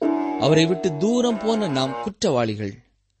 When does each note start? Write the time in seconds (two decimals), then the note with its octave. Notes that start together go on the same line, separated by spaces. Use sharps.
0.01 F#2 D4 E4
1.30 G#2
1.35 G2
1.53 G#2
1.69 A2
1.86 A#2